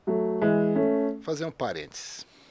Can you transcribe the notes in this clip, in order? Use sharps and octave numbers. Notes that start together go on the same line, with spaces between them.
F#3 A3
E3 G#3
A3 C#4